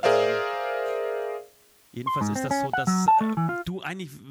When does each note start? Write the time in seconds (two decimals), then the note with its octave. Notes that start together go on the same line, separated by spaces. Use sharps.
0.03 G#4 A#4 C5 D5 E5 F5
2.06 C6
2.21 G#2
2.36 C4
2.51 C#4
2.73 F#5
2.87 F#3
3.08 A5
3.21 A3
3.37 E3
3.49 F4